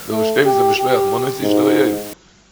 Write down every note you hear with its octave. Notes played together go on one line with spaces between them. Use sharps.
A3
G4
G4
G#2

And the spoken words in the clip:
זה ראשי תיבס זה משלח, מונס איש לראיהו.